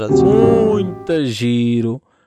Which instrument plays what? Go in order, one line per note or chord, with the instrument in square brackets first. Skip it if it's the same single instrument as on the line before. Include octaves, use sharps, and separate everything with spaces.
[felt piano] D2 C3 F#3 G4
F#4
G4
A1 G2 F#3